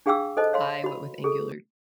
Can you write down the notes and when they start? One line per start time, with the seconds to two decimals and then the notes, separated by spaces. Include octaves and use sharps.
0.06 D4 G#4 F5 G5 D6 E6
0.37 A4 C5 D#5 A5
0.53 C#5 F5 C6
0.84 F#4 B5
1.24 G#4 A4